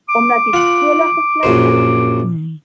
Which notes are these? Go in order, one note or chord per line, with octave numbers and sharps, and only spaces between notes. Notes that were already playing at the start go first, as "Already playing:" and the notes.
D6
F4 F#5
A#1 F#2 C5